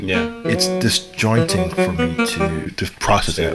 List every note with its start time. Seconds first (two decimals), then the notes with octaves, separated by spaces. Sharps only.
0.14 A#3
0.45 E3
0.56 F#3
1.37 E3
1.48 G3
1.57 F#3
1.77 F#3
1.99 B3
2.18 A#3
2.40 G3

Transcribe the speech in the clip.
Yeah. it's disjointing for me to to process it.